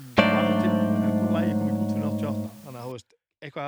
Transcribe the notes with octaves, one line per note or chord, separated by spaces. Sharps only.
G#2 F#3 A3 D4 C5 D5